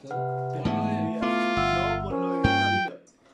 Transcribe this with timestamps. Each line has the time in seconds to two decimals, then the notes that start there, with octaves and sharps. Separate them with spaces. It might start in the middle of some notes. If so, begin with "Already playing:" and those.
0.11 C3 B4 F#5 F6
0.65 G#2 E3 A3 B3 F#5 A5
1.22 B3 E4 F4 A4 D6
1.57 G1 E5 F#5 E6
2.11 C#4 A#4 C5
2.44 G2 A#3 F4 G5